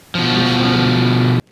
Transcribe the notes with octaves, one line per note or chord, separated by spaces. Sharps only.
B2 F3